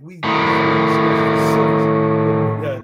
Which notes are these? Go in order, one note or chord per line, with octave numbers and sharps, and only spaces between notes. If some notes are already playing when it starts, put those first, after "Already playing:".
A2 D#3